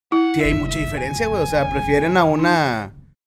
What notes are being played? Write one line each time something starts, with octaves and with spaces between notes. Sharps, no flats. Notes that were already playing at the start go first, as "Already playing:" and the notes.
E4 F#5
E5
E5
G#5
D#4